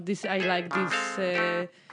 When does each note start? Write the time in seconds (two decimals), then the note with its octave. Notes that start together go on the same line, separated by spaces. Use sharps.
0.24 G4
0.40 G#4 A4 C5 E5 G#5
0.71 C#3 F3 D4
0.90 G#3 C4 A4 F5
1.34 A3 D#4 G4 A4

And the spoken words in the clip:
This I like this uh,